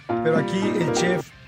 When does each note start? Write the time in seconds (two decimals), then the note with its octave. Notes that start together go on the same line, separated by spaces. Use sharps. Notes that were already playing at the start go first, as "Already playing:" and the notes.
0.09 A#2 F4
0.35 G3
0.61 A#2 D#4
0.79 D#4
0.87 A#3
0.96 G4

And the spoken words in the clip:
pero aquí el chef